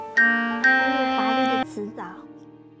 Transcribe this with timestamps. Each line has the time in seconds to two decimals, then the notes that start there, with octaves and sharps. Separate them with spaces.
0.17 A#3 G6 A#6
0.64 C4 G6 A#6